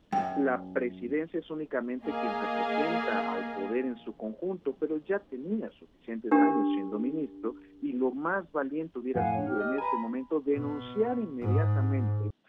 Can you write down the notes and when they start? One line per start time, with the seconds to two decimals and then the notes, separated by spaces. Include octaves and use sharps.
0.12 F#2 G5
2.05 A#3 G#4 D#5 F5 G#5
6.31 D4 G4 A#4
9.15 F2 A2 A4 F5 F#5 G#5
9.34 C#5
9.47 D#4 G4 F6
9.60 D#5
9.78 B4 G#5 A#5 B5
10.53 B2
11.41 G#2